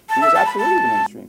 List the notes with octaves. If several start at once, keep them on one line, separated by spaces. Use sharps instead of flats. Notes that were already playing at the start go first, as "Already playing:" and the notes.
A5
E5
A5
B5
A5